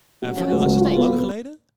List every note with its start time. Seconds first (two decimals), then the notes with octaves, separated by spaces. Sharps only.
0.22 F#3 F#4
0.37 C#4
0.52 C#2 F#4
0.66 C#2
0.81 F4 F#4
0.97 B3
1.11 B3